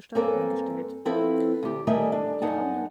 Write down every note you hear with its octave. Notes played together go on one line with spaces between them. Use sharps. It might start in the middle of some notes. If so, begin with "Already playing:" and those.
G2 A#3 C4 A4 B4 G#5
F3 C4 E4 A4 B4
D2 G4
D#3 G3 A3 D#5 E5 G#5
D4
F#2 D#4 F#5 G#5 A5